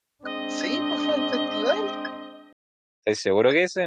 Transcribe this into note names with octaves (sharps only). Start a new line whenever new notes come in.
G#3 C4 D4 D#5